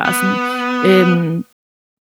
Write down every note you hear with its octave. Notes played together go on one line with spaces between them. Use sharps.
B3